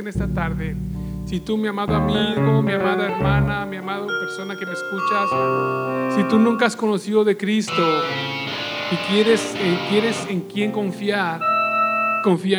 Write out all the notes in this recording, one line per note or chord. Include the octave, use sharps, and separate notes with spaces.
B1 A#2 D3 F#3
D#2
G#3
C#3
G3
F#3
A4
C#2
F6
C#6 D6
C3
C4
E3
C#3
G#3 D4
F2 C#3
A3 D#5 E6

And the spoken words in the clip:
en esta tarde, si tú, mi amado amigo, mi amada hermana, mi amada persona que me escuchas, si tú nunca has conocido de Cristo y quieres, quieres en quién confiar, confía